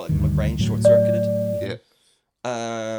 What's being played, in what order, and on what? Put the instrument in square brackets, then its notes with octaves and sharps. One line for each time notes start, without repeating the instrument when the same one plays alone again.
[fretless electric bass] D2 G2 D#3
A2 F#3
[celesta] D5